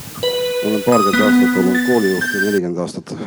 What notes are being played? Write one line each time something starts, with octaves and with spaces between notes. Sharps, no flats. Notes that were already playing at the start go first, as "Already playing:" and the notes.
B4
D#6
B3
A6
G6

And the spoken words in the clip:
ma olen paarkümmend aastat olnud koolijuht ja nelikümmend aastat